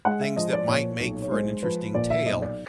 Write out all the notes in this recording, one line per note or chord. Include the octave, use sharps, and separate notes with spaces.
G#3 F#5
E5
F3 D#5
D5
A#2 C#5
B1
C#5
G#3 C5
F3 B4
A#2 D5
E5
B1 D#5
D5